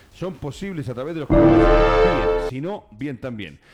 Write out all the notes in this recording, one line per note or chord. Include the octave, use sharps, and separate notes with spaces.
D1 F2 D3 E4 A4 D5